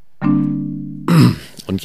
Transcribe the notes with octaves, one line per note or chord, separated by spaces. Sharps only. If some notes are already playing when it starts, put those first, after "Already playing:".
D3 G3 A#3 C4 D4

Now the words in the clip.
Und